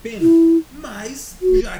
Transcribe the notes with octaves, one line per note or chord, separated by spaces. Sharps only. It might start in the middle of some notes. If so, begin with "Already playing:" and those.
E4
F#4